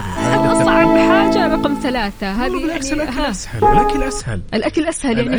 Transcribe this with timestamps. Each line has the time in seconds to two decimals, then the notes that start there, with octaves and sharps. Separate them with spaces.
0.16 A1 E4 A4
3.62 G#4